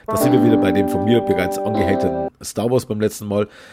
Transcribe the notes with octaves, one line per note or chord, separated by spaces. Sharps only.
A3
G3 B3 D4
C4 E4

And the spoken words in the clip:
Da sind wir wieder bei dem von mir bereits angehateten Star Wars beim letzten Mal.